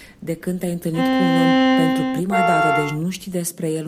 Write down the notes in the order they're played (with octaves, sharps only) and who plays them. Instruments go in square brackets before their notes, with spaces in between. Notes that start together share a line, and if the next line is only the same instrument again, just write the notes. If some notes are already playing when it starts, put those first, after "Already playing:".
[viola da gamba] C4
[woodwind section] F#4 A4 A#4 F5